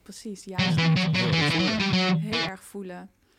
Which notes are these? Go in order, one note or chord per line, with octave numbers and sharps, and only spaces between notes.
F#3
E3
F#3
F#3
E3
D3
E3
F#3
A3
G3
F#3
E3